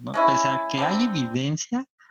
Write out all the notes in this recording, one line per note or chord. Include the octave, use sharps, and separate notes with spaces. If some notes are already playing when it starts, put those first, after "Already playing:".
G#3 C#4 E4
D3 G3 C4